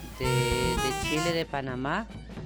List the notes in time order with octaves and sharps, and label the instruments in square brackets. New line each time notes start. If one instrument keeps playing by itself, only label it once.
[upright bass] C3 [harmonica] A#4
[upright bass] D#3
E3
[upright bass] D#3 [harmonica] G#4
[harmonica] G4
[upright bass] D3 [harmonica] E4
[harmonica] F4